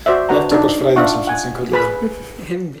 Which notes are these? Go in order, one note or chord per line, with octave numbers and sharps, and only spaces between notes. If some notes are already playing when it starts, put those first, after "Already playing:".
F#4 C5 D5 E5
D4 F#4 B4 F#5 A#5
D4 D#4
D4 F4 E5 F#5 C#6
F#5 G#5
G#4 B4 B5